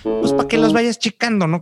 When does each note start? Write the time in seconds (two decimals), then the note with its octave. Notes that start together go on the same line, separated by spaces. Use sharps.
0.05 A2
0.22 C#3
0.53 D#3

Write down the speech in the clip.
pues para que los vayas checando, ¿no?